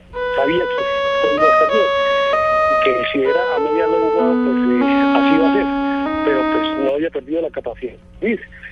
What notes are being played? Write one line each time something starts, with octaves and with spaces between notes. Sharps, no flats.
B4
C#5
D#5
C#5
D#5
B4
A4
B3
C#4
C#4
D#4